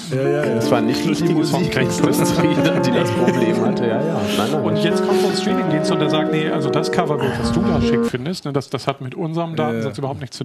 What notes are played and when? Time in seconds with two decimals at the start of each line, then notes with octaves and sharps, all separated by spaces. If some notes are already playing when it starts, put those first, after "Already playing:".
0.24 F4
0.43 A3
0.63 D4
0.82 F4
1.02 D4
1.21 F4
1.41 F4
1.60 A3
1.80 F3
1.99 D4
2.18 F3
2.38 F3
2.57 C#4
2.77 F3
2.96 F3
3.15 F3
3.36 G#3
3.54 F#4
3.74 G#3
3.93 C#4
4.13 G#3
4.33 C#4
4.52 G#3
4.71 G#3
4.91 F#3
5.10 F#4
5.29 F#4
5.49 F#3
5.68 D#4
5.88 F#3
6.07 D#4
6.26 A#3
6.46 A#3
6.66 F#4
6.84 A#3
7.04 A#3
7.23 A#2
7.43 A#2
7.63 A#2
7.82 A#3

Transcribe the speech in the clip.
Ja, ja, ja. Es war nicht nur die Musikindustrie, die nee. das Problem hatte. Ja, ja. Nein, nein, und jetzt kommt so ein Streamingdienst und der sagt, nee, also das Coverbild, was du da schick findest, ne, das, das hat mit unserem Datensatz überhaupt nichts zu